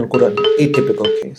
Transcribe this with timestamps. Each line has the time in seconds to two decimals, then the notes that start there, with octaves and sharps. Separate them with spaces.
0.14 G#4
0.37 G#4
0.44 A4
0.74 G#4
1.05 A4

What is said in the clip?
unquote an atypical case.